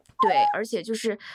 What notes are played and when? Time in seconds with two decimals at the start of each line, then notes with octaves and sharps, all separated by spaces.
0.20 C6
0.25 A5
0.30 F#5
0.35 G#5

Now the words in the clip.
对，而且就是